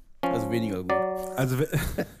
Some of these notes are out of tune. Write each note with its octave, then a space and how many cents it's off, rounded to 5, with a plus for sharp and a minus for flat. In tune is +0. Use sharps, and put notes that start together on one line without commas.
F3 +0 C#4 +0
F#3 +15 D5 -5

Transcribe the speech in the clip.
Also weniger gut. Also,